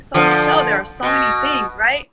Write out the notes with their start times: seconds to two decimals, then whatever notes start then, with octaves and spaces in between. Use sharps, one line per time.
0.14 D3 F3
1.03 B2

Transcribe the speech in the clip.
So Michelle, there are so many things, right?